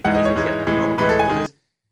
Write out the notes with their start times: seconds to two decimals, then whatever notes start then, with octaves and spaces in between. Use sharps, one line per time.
0.04 G#2 E3 G#3 F#5
0.14 D#5
0.25 C#5
0.35 G#2 E3 G#3
0.67 A2 E3 G#3
0.98 A2 E3 G#3 B4
1.09 A4
1.19 G#5
1.29 D#3 G#3